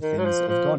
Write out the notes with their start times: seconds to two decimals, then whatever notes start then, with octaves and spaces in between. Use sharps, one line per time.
0.02 D#3
0.18 F#3
0.25 F3
0.48 F3